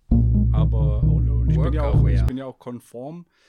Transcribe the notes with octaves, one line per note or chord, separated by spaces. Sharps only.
B1 A#2 A#3
G#3
D#3
D3
B1 A#2 D#3
D#3
B1 A#2 D3